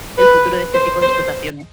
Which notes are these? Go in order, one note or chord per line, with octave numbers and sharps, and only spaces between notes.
B4
C5
C5